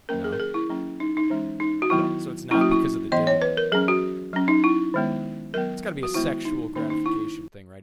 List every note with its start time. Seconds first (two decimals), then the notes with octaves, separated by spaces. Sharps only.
0.09 D#3 F#3 A#3 C#4 A#4
0.24 G#4
0.33 A#4
0.40 G#4
0.54 E4
0.69 F#3 A#3 C#4
1.00 D#4
1.17 D#4
1.30 E3 G#3 C#4
1.60 D#4
1.82 F#4
1.90 D#3 F#3 B3 E4
2.51 F#3 A#3 C#4 E4
2.61 F#4
2.71 E4
3.12 E3 B3 D#5
3.27 C#5
3.42 B4
3.57 A#4
3.72 F#3 C#4 G#4
3.88 F#4
4.33 F#3 C#4
4.48 D#4
4.64 E4
4.94 D#3 G#3 B3
5.54 F#3 B3 A#4
6.03 F#4
6.14 D#3 G#3 B3 E4
6.45 D#4
6.76 D#3 A#3 C#4 D#4
6.90 D#4
7.06 E4